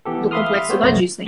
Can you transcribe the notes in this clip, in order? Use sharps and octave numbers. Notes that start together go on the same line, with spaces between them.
E3 B3 G4 A4
E5 F5 B5 C6 D#6 F6
A3 B3 G4 C5 C#5
B1 F2 C3 A#6